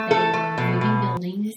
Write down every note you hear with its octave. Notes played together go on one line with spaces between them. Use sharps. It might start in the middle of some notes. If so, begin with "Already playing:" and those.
Already playing: A3
A4
A3
B2
B2